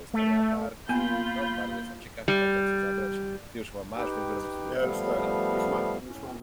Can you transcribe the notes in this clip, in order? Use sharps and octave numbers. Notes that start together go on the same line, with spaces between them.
A3
A#3 B3 F4 G#5 B5 G6
G3
D#4 G4 B4 G5
F3 G3 A3 B3 F5
A2 C#4